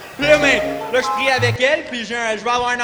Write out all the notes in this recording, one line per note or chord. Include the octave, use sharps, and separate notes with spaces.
B1 D3 G4 C#5 G5 A#6
C#4 G#4 A#4 D#5 F5
A4 A5
G#5 C6 E6
A2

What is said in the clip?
Puis là, mais, là, je prie avec elle, puis j'ai un- je vais avoir un